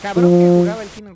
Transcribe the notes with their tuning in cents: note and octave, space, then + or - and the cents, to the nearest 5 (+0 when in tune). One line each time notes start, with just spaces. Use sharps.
F3 +10